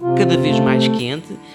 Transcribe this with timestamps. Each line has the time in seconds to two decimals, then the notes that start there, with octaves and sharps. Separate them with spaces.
0.02 C3 F4
0.45 A3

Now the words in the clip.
cada vez mais quente,